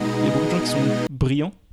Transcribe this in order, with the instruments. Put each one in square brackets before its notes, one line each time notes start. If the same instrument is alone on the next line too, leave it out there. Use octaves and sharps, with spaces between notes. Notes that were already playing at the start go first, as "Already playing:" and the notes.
Already playing: [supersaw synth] B2 G#3 B3 D#4 D#5